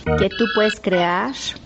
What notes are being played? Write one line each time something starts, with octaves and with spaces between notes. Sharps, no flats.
D#2 A#4 D#5 F#5
E6 F#6 G#6
F#5 B5